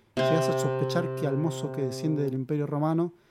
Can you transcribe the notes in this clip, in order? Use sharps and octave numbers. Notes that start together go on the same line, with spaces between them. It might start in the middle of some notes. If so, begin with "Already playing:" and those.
C3 C4